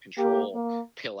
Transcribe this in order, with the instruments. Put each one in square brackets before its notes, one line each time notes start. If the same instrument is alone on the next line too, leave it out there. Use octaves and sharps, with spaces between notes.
[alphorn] A#3 [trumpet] G4
[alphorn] A#3